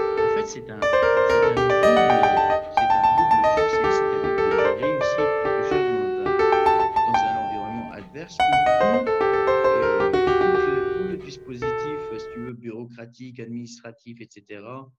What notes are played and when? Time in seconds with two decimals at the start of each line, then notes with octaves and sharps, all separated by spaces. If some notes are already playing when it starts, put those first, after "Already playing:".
Already playing: G4 A4 A#4
0.17 A4
0.82 D5
0.93 C5
1.02 A#4
1.17 C5
1.30 A#4
1.42 A4
1.57 G4
1.70 D5
1.83 D#5
1.97 F#5
2.10 G5
2.23 G5
2.37 A5
2.50 D#5
2.77 G5
2.90 A5
3.04 A5
3.18 A5
3.31 A5
3.44 D#5
3.57 A4
3.73 A4
3.84 G4
4.24 G4
4.38 A4
4.51 A#4
4.58 D5
4.65 C5
4.83 C5
5.01 D5
5.18 A4
5.45 G4
5.71 F#4
6.26 G4
6.39 A4
6.52 G5
6.66 A5
6.80 A5
6.96 A5
7.14 G5
8.40 F#5
8.53 F#5
8.66 D#5
8.80 C5
8.94 C5
9.07 A4
9.21 G4
9.33 A4
9.47 C5
9.64 C5
9.82 A#4
10.00 G4
10.13 F#4
10.27 G4
10.41 G4
10.55 G4
11.62 A4